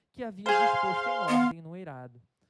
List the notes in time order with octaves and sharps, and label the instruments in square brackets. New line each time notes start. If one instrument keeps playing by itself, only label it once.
[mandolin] G#4 C5 [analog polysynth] F5 C6
[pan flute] B3